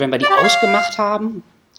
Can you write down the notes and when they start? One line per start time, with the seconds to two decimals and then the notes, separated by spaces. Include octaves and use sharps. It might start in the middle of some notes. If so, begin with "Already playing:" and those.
0.23 D5
0.30 G4
0.37 C#5
0.44 F5